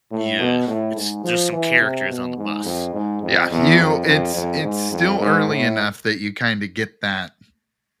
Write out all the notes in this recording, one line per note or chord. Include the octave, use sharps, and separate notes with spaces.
A2
B2
A2
G#2
F3
E3
C3
B2
G#2
F2
G#2
F2
E2
F2
F2
F2
G#2
F2
G#2
A2